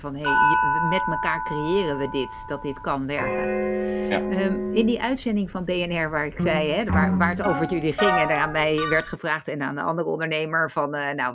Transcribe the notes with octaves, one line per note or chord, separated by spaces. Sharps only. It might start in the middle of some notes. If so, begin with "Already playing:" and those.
A5 B5 F#6
G#3 F#4 B4 C5
F3
F#2 G3
C#4 F#5
D#5 F#5 A#5 D6
G#4
D6 F#6 A#6